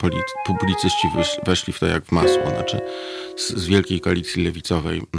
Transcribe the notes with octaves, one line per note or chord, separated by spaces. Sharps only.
C5
G#5
A#4
G#4
G#5
A5
D4
E4 F#4 A4 C5 D5 F5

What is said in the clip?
publicyści weszli w to jak w masło. Znaczy z, z wielkiej koalicji lewicowej